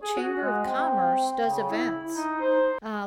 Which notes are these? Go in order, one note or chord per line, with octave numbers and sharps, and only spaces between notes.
G#4
F#4
G#3
C4
C#3
E4
D#4
C5